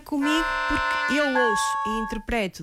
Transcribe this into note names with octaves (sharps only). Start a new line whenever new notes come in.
D4 C5 E5 A#5
C#5 A5 G#6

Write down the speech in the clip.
comigo, porque eu ouço e interpreto